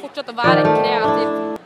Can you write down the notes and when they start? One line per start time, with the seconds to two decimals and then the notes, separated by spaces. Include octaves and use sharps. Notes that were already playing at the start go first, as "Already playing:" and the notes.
0.44 D#3 F3 D5
0.65 A3
1.04 D4 E4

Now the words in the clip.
Fortsette å være en kreativ,